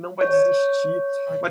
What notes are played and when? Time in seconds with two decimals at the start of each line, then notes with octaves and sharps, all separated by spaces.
0.21 C#5